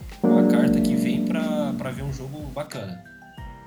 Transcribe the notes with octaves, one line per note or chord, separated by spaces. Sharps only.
F#3 G#3 A#3 D4